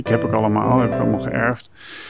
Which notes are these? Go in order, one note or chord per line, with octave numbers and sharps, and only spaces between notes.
G2 E3 A3 E4 B4 D5
C2 B2 G3 C4 G4 B4
B4 D5
C5 E5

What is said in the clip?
Ik heb ik allemaal, heb ik allemaal geërfd.